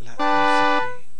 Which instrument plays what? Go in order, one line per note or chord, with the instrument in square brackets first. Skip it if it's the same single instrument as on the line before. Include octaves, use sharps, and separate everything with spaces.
[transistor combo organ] D4 [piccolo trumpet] B4 [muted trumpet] G5 [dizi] A5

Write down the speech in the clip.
no sé qué.